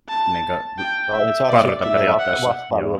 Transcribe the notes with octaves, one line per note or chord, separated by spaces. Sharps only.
A5
G5
E5
D5
E5
F#5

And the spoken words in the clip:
niin no, niin parrytä periaatteessa. Joo.